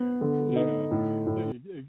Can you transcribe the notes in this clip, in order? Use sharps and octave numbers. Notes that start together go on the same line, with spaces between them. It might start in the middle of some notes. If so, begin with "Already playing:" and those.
Already playing: B3
D3
D#4
A2
A2